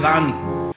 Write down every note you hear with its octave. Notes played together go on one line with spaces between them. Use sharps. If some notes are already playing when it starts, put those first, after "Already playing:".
Already playing: F2 C#3 F3 A#5 C#6
A5 C6
F2 C#3 F3